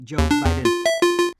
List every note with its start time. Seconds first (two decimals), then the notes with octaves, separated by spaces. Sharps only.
0.18 D#2
0.31 D4
0.45 E2
0.65 F4
0.86 E5
1.02 F4
1.18 F4